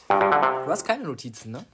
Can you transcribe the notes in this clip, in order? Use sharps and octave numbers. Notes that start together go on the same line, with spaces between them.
G2
G2
D3
C3